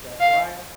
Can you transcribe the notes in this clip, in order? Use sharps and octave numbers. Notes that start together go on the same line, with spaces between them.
F5